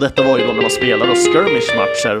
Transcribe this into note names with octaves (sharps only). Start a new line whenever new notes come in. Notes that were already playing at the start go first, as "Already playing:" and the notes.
C5
G#4
G4
G4
F4
G#4
A#4
D5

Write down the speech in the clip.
detta var ju då när man spelade då skirmish-matcher